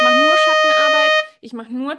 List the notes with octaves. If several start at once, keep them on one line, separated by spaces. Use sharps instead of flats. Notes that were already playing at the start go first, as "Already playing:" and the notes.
Already playing: D#5